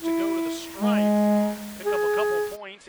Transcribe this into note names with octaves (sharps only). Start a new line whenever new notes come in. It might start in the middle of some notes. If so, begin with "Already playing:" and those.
E4
G#3
G#4